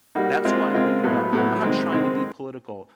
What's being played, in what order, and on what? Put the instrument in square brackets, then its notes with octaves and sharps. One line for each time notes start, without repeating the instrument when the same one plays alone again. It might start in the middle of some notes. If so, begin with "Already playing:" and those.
[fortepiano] G3 A#3 D#4 F#4
G#3 C4 F4 A#4
G#3 C4 F4 A#4
A2 F#3 B3
A2 F#3 B3
D#3 G#3 C4
D#3 G#3 C4